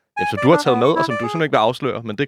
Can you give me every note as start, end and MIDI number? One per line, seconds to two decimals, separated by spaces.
0.17 0.30 80
0.37 0.46 74
0.52 0.61 62
0.65 0.80 59
0.84 0.91 85
0.96 1.05 64
1.10 1.23 74
1.23 1.38 68